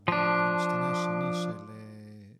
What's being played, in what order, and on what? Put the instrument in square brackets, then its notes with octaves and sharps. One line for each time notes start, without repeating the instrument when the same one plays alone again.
[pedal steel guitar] F3 D4